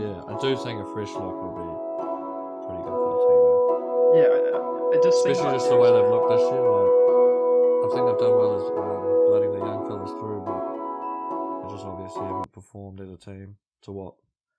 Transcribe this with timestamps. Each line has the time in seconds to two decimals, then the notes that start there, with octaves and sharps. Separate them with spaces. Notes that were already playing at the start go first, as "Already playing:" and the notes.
Already playing: F#3 C#4 E4 G#4
0.30 F#3 C#4 E4
1.15 F#3 C#4 E4
1.56 E5
1.98 F#3 C#4 E4 E5
2.83 F#3 B3 E4
3.68 F#3 B3 E4 E5
4.53 F#3 B3 E4
5.38 F#3 B3 E4 F#5
5.65 G#5
5.94 G#5
6.16 E5
6.22 F#3 B3 E4 F#5
6.44 C#5
6.65 B4
6.86 B5
7.07 F#3 B3 E4 C#6
7.63 B5
7.91 F#3 B3 E4 G#4
8.19 F#4
8.39 F#4
8.48 G#4
8.76 F#3 B3 E4 G#4
9.61 F#3 C#4 E4
10.46 F#3 C#4 E4 G#5
10.74 B5
11.02 E6
11.31 F#3 C#4 E4
12.15 F#3 C#4 E4 B5